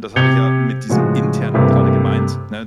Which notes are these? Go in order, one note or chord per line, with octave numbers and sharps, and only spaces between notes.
C3 G6 G#6 C#7 F7 G7
A2 C#3 F3 G#3 F#4
G2 C3 A3 A#3 E4